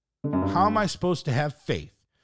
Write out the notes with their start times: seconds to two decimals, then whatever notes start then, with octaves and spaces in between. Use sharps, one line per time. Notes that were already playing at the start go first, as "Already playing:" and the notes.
0.24 D3
0.33 F#2
0.42 G2